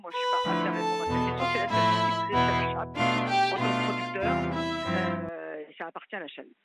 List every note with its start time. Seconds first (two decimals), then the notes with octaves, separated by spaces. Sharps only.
0.13 B4 B5
0.44 D3 F3 A3 E4
0.75 A4 A5
1.07 E2 B2 B3
1.39 F4 F5
1.70 A2 F3 A3 E4 E5
2.33 E2 B2 B3 E4
2.96 B2 A3 D4 F4 F5
3.27 G4 G5
3.58 B2 A3 D4 F4 F5
4.21 E2 C3 E3 G3 F4 F5
4.53 E4 E5
4.84 G2 F3 C4 E4